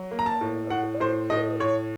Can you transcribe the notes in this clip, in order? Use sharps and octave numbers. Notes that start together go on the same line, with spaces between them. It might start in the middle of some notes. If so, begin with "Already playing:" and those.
Already playing: F#3
A#3
A#5
A5
A2
A2 F#5
A2 C5
A2 D#5
A2 C#5